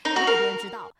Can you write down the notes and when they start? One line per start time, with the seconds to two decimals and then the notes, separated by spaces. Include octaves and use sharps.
0.05 D#4
0.16 F#4
0.27 A#4